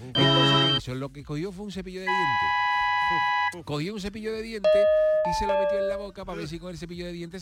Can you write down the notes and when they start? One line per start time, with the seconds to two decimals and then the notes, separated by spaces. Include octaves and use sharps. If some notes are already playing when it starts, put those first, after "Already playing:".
0.15 C#3 E4 E6 G6 A#6
2.07 G#5 B5
4.64 D#5
5.25 A5
5.49 D5